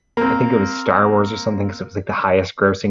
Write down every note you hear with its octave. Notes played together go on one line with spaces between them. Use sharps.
A#3 C4